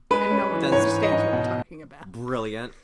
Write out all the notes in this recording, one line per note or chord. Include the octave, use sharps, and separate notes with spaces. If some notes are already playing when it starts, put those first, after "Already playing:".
G#3 B4
C#4
E3
G#2 C#5
E3
D#5
G#2
B2